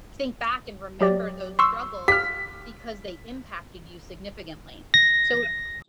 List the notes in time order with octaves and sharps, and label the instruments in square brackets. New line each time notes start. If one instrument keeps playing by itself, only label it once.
[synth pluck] F#3 G4 D5
[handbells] C6 C#6 E6
[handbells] G4 [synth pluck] F5 F6 [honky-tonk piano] B6
[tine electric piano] A#6